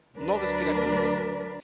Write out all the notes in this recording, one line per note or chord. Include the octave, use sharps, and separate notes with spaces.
D2 F#3 D4 A#4 B4 D5